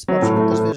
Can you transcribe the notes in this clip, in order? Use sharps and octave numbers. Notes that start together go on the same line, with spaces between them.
F#3
A2
A3
A2